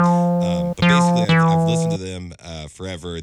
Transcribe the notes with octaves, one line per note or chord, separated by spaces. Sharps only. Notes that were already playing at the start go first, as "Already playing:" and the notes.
Already playing: F3
F3
E3